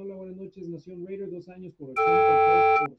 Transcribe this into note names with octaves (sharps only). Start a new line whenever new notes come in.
A4 G5